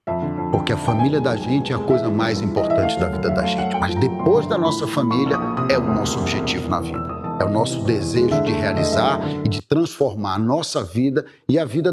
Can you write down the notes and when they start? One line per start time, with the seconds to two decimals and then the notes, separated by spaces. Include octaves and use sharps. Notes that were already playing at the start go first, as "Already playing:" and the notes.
0.07 F2 E5
0.22 D3
0.38 F2
0.53 D3 G5
0.69 D3
0.83 F1 G5
0.98 B2 G#5
1.14 G#3
1.29 B1
1.44 G#3
1.60 B2
1.76 G#3
1.90 E3 E5
2.06 E3
2.21 G2
2.36 G2
2.51 E3
2.57 D#5
2.67 E3 E5
2.82 A3 F5
2.97 F#3
3.13 F#2
3.28 F#3 E5
3.43 A3 F5
3.58 F#3 F#5
3.74 F#2 G5
3.88 F3
3.96 A#5
4.04 F#2
4.19 G1 C6
4.35 D3
4.50 F3
4.65 A2 B5
4.80 E3
4.96 A2
5.11 A#1 C#6
5.26 A#1
5.34 D#6
5.41 A#1
5.57 C3 D#6
5.72 E1
5.87 D2
6.02 E1
6.18 E1
6.33 E1
6.48 E1
6.64 E2
6.79 E2
6.94 E2 E6
7.09 E1 D#6
7.24 E1 A5
7.40 E3 D#5
7.55 C3
7.70 E3
7.85 E2
8.01 E2
8.16 G#3
8.31 D3 E5
8.46 A3
8.61 A3
8.77 D3 D#5
8.92 F#2 E5
9.07 F#2 E5
9.23 D3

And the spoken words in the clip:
Porque a família da gente é a coisa mais importante da vida da gente. Mas depois da nossa família é o nosso objetivo na vida. É o nosso desejo de realizar e de transformar a nossa vida e a vida